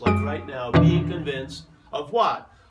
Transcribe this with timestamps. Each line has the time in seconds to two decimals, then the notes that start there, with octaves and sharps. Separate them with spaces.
0.06 F#2 G#3 D#6 D7
0.74 F2 B2 D#3 E3 D4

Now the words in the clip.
like right now being convinced of what?